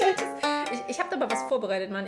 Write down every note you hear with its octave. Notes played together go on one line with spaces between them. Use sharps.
G#4
C#3
D4
G3
C3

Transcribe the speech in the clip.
ich, ich, habe da mal was vorbereitet, Mann.